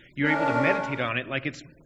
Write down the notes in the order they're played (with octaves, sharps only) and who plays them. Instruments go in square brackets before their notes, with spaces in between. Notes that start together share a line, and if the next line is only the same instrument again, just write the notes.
[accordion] A3 C#4 D4 A#4